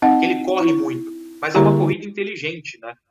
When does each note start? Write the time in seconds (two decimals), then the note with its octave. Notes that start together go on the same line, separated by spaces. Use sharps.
0.02 C4 D#4 D#5 F#5
0.60 E4
1.54 D3 G3 A#3 E4 G4 G#4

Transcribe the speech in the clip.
que ele corre muito, mas é uma corrida inteligente, né?